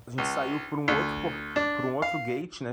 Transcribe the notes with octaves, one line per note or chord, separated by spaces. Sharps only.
C#2
D2
D4
F5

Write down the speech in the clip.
A gente saiu por um outro por, por um outro gate, né?